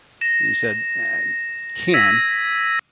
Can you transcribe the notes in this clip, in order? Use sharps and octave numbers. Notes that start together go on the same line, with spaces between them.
A#6 E7
E6 G#6 A#6 B6 D#7